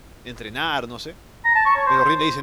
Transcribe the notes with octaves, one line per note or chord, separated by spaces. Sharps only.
A#5
A5
C#6
C#5
C5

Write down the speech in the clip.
entrenar, no sé. Pero Ring le dice,